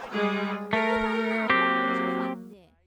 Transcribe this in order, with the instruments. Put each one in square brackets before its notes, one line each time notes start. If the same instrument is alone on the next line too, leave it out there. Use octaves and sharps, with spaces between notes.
[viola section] G3 G#3 G#4
[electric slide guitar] A3 [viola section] A#4
[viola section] F#3 A#3 [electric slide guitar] C4 G4